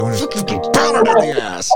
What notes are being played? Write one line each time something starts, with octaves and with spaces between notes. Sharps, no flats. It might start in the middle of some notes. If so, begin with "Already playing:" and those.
Already playing: D3 G3 A#3 G4 A#4 C5
D5
D#5
D#3 A#3 D#5
D5
F4